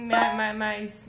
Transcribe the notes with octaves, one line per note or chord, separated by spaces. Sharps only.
F5 G#5 B5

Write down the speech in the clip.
mais, mais,